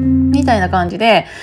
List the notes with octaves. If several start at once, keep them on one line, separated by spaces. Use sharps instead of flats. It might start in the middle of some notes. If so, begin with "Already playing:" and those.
Already playing: F2 D3 C4